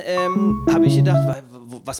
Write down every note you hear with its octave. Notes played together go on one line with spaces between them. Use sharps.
C#6
G#3
C2
E4
C#3
E5